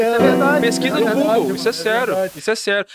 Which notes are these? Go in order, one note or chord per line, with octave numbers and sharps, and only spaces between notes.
E3 F#3 B3 C4 E4 G4